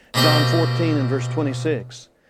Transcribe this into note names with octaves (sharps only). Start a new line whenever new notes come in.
B2 A#3 C4 G4 D#5 G5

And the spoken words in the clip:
John 14 and verse 26.